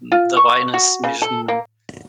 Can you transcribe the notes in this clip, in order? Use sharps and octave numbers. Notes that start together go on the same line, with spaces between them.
F4
C#6
F#4
C#3
A4
A#3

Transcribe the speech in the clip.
da Binance, mesmo